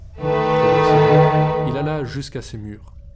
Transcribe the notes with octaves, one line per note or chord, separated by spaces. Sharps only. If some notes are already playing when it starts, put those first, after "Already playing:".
D#3 A3 B4